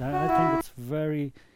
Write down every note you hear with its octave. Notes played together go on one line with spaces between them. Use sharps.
F#4
E4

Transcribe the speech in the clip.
I, I think it's very